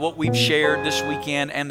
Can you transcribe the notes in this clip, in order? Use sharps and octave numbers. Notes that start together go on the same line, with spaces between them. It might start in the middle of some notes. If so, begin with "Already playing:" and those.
A#2 B3
F#2 G#4 C5 G#5